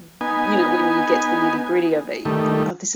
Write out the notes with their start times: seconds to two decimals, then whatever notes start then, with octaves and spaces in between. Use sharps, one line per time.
0.21 B3 D#4 G#5
2.25 D#3 G3 A3